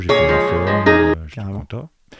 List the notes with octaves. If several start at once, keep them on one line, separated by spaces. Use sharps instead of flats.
A#2 G#4 C#5
F3 G#3
A#2
F3 G#3
A#2 D#4 G#4